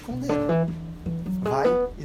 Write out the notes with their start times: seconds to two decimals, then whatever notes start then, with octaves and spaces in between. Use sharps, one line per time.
0.11 B2
0.29 D3
0.49 E3
0.68 E3
1.06 E3
1.26 F#3
1.45 G#3
1.65 B3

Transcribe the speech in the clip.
condeno. Vai e